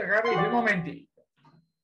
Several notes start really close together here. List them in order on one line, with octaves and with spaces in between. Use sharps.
C6 F#5 F#4 G4 D5